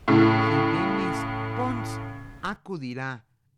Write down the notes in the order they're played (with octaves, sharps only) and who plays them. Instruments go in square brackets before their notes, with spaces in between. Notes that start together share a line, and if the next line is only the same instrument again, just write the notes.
[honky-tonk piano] A2 C#3